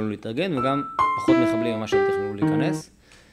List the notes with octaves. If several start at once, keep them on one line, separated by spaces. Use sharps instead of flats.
E6
C6
E4
G4
D#3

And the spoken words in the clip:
לנו להתארגן, וגם פחות מחבלים ממה שהם תכננו להיכנס.